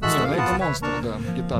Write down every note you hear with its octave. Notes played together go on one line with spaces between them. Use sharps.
G#3 F#4 A4 E5 E6 F#6
F5
B3 F4 F#5 A5
B4 C#5 E5
D4 A#4 A5 A#5 C#6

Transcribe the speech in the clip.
Не, ну это монстр, да, гитара.